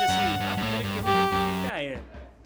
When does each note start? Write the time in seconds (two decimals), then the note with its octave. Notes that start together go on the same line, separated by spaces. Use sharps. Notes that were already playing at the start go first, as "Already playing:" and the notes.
Already playing: F#5
0.09 F#2
0.19 G2
0.40 G2
0.57 G2
0.62 A2
0.83 G2
1.05 G2 G4
1.14 F#2
1.32 F#2